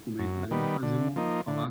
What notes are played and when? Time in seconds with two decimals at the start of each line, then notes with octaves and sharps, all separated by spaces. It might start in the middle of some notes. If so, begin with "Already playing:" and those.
0.19 F#2
0.51 D#3 G3 B3
0.83 D3
1.16 F3 A#3 D#4
1.48 D3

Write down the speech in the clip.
comentário, eu vou fazer uma, falar